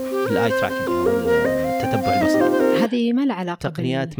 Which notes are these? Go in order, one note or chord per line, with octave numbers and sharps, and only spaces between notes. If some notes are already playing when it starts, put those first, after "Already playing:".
Already playing: C4
G4
C5
A#4
C5
C4 C5
C4 F4
A#3 A#4
A#3 A#4
C4 D#5
F5
C4 G5
F5
D#4 D#5
G4
F4 C5
C5
C4 A#4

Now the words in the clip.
ال eye tracking أو التتبع البصري. هذه ما لها علاقة تقنيات بال...